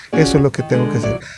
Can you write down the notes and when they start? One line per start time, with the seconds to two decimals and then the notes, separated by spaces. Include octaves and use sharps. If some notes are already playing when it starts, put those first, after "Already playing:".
0.13 C#4 F4 F#4 G#4 D5
0.58 D#3
0.71 D3 G#3
1.02 F#3 E4 D5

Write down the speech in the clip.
Eso es lo que tengo que hacer.